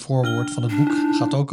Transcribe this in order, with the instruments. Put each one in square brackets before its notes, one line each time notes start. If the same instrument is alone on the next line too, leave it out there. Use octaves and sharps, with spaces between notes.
[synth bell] D4 F6 G7
[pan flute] D4
[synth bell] D#4 E4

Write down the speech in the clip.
voorwoord van het boek gaat ook